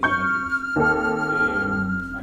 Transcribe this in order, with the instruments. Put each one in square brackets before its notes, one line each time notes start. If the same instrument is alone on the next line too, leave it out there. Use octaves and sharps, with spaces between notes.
[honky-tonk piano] C#6 G6 [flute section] F6
[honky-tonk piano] D#2 A4